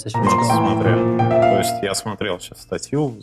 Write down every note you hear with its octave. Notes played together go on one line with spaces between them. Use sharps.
A#2 F3 A#5
C6
A#5
A2 E3 G5
A#2 F3
A#2 F3 G5
E5
F5